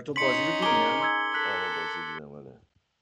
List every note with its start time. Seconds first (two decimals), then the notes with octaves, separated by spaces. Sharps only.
0.16 C#4 D#4 C6 B6 C#7 F#7
0.62 G#4 A#4 D6 G7
1.01 C6 E6 G#6
1.34 A4 F#6 B6 F#7